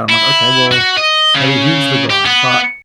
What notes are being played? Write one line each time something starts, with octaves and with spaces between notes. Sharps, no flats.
E4
F#4
D#5
C#3
G4
B3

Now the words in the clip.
I'm like, okay, well, maybe he's the guy. But